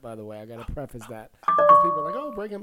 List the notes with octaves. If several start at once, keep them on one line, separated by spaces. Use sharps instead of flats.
D6
D5
C#6